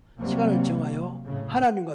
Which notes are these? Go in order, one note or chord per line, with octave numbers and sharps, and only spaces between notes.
C3 F#3 G3 A#3
A2 C#3